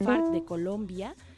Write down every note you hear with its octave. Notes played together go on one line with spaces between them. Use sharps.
G3
B3
E4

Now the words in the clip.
FARC de Colombia,